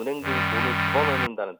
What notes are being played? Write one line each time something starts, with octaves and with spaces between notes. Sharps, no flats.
F#2 D#3 G3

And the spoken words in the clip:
은행들이 돈을 집어넣는다는